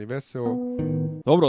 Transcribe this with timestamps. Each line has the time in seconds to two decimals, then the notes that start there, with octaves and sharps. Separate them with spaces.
0.46 B3
0.79 A2 D#3